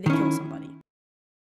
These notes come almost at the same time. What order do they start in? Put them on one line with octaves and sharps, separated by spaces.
D#3 C#4 E4